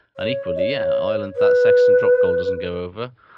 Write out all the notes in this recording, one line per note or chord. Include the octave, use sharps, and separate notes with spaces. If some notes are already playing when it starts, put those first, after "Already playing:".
C#5
D#5
C#5
B4